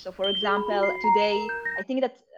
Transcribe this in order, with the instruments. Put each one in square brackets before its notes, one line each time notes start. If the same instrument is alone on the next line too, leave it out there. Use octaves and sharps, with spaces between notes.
[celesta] G7
G#4
B5
F#4
C7
A#5
E7
A#4
G6
A#6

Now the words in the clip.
So for example today i think that